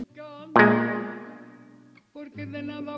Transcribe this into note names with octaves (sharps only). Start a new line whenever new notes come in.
A#2 G#3